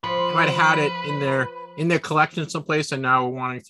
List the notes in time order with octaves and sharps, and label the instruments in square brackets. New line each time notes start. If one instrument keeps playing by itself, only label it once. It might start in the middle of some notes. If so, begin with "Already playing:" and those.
[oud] F3 [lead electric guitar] B4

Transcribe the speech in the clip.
might have had it in their in their collection someplace and now we're wanting to